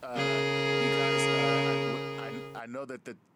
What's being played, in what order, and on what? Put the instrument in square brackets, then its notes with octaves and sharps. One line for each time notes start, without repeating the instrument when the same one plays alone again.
[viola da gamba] C#3 G#4 A#4